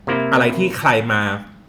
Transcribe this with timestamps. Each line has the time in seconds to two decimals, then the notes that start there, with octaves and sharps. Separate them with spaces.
0.07 C3 A#3 E4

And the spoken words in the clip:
อะไรที่ใครมา